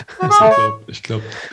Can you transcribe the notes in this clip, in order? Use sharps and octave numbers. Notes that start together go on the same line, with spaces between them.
F#4
G#4
A3
C#5